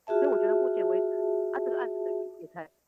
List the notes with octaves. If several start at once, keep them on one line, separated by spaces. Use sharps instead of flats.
F4 F#4 G#4 E5 A5